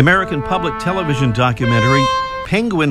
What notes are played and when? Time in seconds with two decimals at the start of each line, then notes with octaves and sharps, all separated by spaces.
0.16 A3
1.63 C5